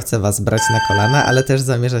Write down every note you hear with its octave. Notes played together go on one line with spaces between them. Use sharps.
A5 G6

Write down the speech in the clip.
chce was brać na kolana, ale też zamierza